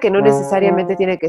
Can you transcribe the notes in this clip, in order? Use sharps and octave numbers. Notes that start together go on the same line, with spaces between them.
C#3
F3